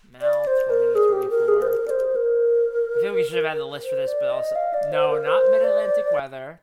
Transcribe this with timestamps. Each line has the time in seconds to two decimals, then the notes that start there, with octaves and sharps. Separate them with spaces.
0.22 D5
0.47 C5
0.70 A#4
0.95 G#4
1.13 G4
1.31 A#4
1.48 G#4
1.62 C5
1.67 A#4
1.87 D5
1.90 C5
2.16 A#4
3.84 C5
4.07 D5
4.32 D#5
4.55 F5
4.74 D5
4.92 C5
5.09 A#4
5.27 C5
5.64 D5